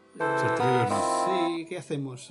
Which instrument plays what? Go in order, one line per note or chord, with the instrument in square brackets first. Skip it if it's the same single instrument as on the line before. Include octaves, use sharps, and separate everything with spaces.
[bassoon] E3 [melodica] A4 C5
[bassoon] B3 [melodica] A#4 D#6
[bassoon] D#3 [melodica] C4 E4 F4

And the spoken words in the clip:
¿Se atreve o no? Sí, ¿qué hacemos?